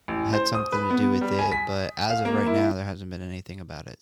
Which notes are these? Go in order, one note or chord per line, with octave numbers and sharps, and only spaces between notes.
A1
C5
D#6
B4
B3
G3
G#5
B6
F5
A#3
E4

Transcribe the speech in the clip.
had something to do with it. But as of right now, there hasn't been anything about it.